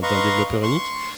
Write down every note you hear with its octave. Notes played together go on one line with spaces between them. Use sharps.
B4 D#5 F5 A#5 C6 C#6
C6 C#6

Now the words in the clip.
développeur unique.